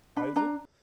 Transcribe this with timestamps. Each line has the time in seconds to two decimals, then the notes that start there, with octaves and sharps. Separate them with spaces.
0.17 D4 B5
0.36 D4 A#5